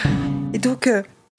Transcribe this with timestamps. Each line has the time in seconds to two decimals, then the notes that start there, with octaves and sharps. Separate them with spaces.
0.04 C#3
0.08 G3
0.11 B3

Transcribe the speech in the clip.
Et donc,